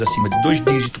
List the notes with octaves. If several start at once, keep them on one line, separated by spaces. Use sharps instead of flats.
B5
G5
D#4
G4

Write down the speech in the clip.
acima de dois dígitos,